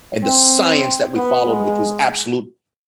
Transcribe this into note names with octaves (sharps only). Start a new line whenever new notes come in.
C4
B3
G#3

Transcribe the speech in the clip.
and the science that we followed, which was absolute